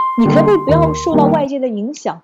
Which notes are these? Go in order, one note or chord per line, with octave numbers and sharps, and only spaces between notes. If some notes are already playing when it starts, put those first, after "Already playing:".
Already playing: C6
D3 G3 A#3
D#2
D#3 G3 A#3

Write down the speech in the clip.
你可不可以不要受到外界的影响？